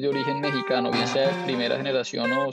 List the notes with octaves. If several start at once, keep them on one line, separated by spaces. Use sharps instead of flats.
A#4
G4
A#2
F3
G3
C5